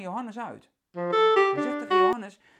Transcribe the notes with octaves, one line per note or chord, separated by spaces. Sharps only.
F3
A4
G4
D4
F#4